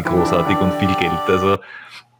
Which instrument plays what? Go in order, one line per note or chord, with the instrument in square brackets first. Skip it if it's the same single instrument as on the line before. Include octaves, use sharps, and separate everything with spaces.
[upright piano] E3 E4 [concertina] G4
[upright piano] D4
[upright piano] E3 E4 [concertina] D5
[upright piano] D3 D4 [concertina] G4
[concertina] G4
D5
D5